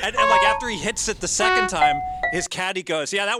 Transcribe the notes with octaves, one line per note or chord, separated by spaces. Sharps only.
C#5 C6
A#5
A5
F#4
F#5
F5